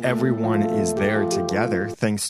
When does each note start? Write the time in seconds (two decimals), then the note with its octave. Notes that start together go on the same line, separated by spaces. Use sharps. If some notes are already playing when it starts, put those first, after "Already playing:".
Already playing: A#2
0.09 A3
0.26 A3
0.44 F3
0.62 A3
0.79 A3
0.97 G4
1.14 F3
1.32 G4
1.49 F3
1.66 F3